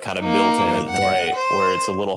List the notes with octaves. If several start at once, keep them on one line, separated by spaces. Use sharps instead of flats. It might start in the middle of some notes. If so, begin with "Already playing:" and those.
A#3 D#4
F#5
C5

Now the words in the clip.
kind of built in, right, right, Where it's a little